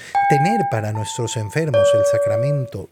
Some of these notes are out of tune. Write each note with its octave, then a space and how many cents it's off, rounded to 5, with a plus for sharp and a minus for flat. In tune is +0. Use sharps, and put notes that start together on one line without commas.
G5 +35
A5 +25
D5 -45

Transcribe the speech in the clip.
Tener para nuestros enfermos el sacramento